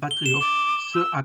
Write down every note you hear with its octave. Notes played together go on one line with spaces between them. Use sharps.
G7
E7
D6
E6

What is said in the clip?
patriotes, ce à